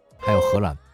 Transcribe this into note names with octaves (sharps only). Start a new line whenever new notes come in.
C5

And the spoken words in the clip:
还有荷兰，